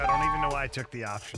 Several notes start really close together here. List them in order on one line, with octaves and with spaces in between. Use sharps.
G5 C#6 A5